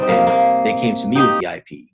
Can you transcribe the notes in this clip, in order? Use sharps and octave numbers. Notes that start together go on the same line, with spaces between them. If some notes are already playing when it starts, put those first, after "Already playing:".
Already playing: C3 G3 C4 D#4
A#3
A#3
D#4 G4